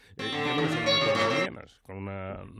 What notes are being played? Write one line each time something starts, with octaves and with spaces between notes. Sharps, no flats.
C4
D3
D4
D#2
F4
C#5
C3
A2
C4